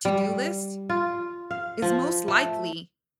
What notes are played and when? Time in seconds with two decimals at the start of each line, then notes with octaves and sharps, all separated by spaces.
0.05 G3
0.90 F4
1.51 F5
1.82 F3
2.28 A3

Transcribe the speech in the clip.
to do list is most likely